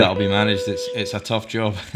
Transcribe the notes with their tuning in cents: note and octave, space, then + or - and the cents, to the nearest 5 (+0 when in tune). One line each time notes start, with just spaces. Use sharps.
B4 +5